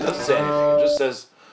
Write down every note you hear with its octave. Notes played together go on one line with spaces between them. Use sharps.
D3
F#3
A#2
C#3
D3